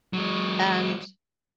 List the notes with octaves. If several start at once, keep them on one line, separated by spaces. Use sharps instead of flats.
F#3 G#3